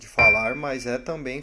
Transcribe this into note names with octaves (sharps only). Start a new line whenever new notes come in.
D7